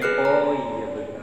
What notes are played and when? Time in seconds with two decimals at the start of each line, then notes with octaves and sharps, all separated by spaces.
0.02 G#4 B4 F6 F#6 C7
0.25 A#5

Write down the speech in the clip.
Oh iya benar.